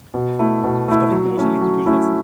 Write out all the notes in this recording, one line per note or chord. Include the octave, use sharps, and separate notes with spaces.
B2
A3 E4
B2
A3 E4
F#3
A3 C#4 E4
F#3
A3 C#4 E4